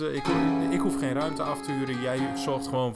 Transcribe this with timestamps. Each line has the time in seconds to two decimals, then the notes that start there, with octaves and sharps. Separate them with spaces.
0.17 G#4
0.25 F#2 C#3 E3 G3 A4
1.21 A4
1.45 G#4
1.68 G#4
1.87 G#4
1.93 G4
2.17 F#2 C#3 F3 G#4